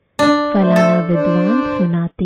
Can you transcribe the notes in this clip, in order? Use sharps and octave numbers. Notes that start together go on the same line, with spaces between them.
D4
A3 C5
A4
D4 C5 D5